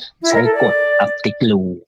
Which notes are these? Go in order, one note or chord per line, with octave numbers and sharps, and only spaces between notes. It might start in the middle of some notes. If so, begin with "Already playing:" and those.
E4
A#4
A4
D5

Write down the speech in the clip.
ใช้กฎ uptick rule